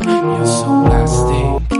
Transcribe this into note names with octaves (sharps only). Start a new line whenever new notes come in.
F4
D#3
A#2
C#4
D#3
B2
C#3